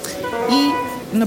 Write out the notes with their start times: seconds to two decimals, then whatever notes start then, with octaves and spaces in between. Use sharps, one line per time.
0.23 B4
0.33 A#3
0.42 B3
0.51 B4